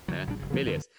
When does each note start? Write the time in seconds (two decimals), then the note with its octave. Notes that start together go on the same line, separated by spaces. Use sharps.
0.08 D3 F#3
0.27 A#1 A#2 G3 D4
0.39 F#1 C#3
0.52 C#3 F3 A#3 B3
0.66 F#2 D3 E3 B3